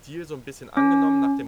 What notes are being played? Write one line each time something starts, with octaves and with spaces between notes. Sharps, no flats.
C#4